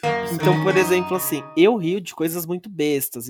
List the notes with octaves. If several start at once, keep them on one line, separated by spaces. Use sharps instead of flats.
F#2 A#3
D#3 D#4
C#4
C#4
F#2 D#4
C#3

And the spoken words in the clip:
É então, é por exemplo, assim, eu rio de coisas muito bestas.